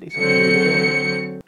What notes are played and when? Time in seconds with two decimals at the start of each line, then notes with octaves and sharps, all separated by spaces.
0.16 D3 F#3 C4 C#7